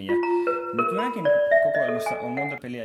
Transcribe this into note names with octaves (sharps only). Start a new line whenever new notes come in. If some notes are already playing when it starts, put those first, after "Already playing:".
F4
A#5
B4
A#4
B5
D5
E5
D#5
A4
G#5
F#5